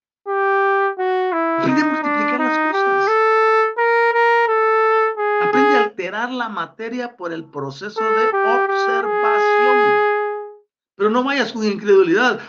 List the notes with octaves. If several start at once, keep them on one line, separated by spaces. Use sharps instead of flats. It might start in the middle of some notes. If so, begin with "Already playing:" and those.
G4
F#4
E4
D#4
D4
D#4
G4
A4
A#4
A#4
A4
G#4
G#4
A4
G4
G4
G#4